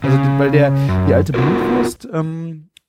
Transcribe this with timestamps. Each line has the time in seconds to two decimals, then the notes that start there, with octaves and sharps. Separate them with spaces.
0.04 C#3
0.89 F#2
1.34 B3 D#4 F4 F#4 A#4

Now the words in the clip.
Also, die, weil der, die alte Blutwurst, ähm,